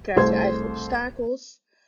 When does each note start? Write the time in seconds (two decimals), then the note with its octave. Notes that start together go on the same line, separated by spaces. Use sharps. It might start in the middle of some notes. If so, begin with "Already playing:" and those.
0.16 C2 A3 G#4 C5 C6 G#6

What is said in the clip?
krijgt je eigen obstakels.